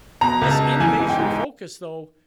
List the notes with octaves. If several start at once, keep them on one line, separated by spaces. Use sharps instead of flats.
B2 A#5
C#2
A5
B2
E3 G#5
G#2
G5
G#2